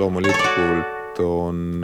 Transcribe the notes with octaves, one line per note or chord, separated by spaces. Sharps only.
C#5
A4
C#5
D5
F#4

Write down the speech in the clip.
loomulikult on,